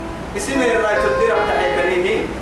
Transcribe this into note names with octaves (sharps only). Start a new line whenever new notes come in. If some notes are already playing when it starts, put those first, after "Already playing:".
Already playing: E4
E4
C5
G#4